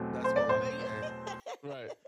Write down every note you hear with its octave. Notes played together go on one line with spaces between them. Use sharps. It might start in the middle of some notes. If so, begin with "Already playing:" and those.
Already playing: E2 B2 F#3 A3 C4
C5
D5
C5